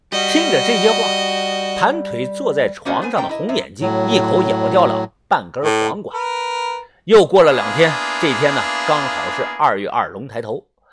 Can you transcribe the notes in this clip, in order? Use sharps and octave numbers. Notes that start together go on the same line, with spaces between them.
G3 F#4 D#5
A#3 B3 C#4 F#4 C5
B3 C5 G#5
B2 G3 C#4 G5 A#5
E4 D#5
F#2 E5
A2 F#3
A2
A#4 B4
A#3 B3 D4 E4 F4 G#4